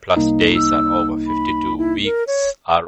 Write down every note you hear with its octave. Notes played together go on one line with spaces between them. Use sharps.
C2 A#3 D#4
E6
B5
E4
A#4
C#5